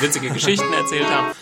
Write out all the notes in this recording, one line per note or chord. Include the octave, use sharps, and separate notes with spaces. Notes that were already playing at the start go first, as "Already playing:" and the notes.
C#4 G#4 C#5
A3 D#4 F#4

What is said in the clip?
witzige Geschichten erzählt haben,